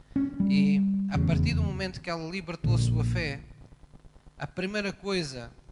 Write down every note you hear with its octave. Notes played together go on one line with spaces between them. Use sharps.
C#4
G3
F1 E2 C#3
A#1 A#2 D3